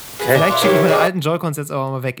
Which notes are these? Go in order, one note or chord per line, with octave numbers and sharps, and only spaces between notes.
G#4 B4
D4
E4 F4
D#3 E3 C#4 G4
D#4 G#4 C#5 D5